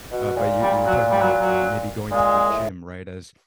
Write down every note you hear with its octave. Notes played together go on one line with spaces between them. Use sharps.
B2
A#2
G3
F#3
G3
F#3
F#3
A#2 G#3
A2